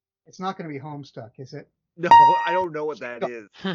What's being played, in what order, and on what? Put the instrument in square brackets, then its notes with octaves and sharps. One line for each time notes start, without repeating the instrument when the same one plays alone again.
[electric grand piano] A#5